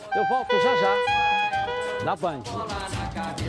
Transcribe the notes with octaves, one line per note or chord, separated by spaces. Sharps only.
G5
B4
G#5
G5
B4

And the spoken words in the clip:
Eu volto já já na Band.